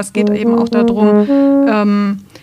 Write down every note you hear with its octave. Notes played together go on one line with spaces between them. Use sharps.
G#3
A#3
A#3
G#3
C#4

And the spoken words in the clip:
es geht eben auch darum, ähm,